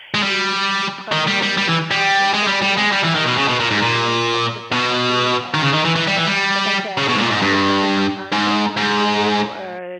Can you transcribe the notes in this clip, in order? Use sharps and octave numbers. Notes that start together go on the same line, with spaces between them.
G#3
G3
D#3
G3
G3
G3
E3
G3
G#3
G3
G3
G#3
G3
E3
D#3
B2
C#3
B2
A#2
G#2
A#2
B2
D#3
C#3
D#3
E3
E3
G3
E3
G3
C#3
B2
G#2
A#2
G#2
G2
G#2
G#2